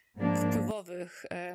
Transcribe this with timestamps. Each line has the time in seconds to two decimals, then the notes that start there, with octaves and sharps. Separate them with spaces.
0.17 G#2 F3 A#3 D4